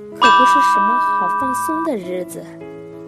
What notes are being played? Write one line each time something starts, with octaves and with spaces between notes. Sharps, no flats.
B5 D6 G6 E7